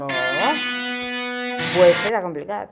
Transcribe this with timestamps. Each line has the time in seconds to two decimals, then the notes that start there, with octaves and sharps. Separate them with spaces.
0.11 F4
0.40 B3
1.60 E3 D4
1.91 G#3 A#3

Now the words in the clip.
¡ah! pues era complicada.